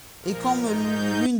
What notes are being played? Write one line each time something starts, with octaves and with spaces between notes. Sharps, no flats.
A#2 F3 A#4
G#2 D#4 G6